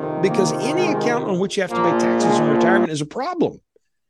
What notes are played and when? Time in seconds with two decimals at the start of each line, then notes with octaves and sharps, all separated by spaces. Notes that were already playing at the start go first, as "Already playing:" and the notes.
Already playing: F2 C3 D#3
0.28 A#3
0.75 G#3
1.69 A#1 A#2 F3 A#3
2.17 G#3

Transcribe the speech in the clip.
because any account on which you have to pay taxes in retirement is a problem.